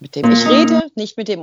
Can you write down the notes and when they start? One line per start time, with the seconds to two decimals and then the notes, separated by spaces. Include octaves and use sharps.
0.23 A#2
0.46 D#4